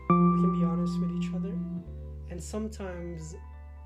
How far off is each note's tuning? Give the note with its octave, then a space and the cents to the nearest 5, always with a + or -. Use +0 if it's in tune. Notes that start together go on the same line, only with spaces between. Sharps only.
F3 +5 D6 +0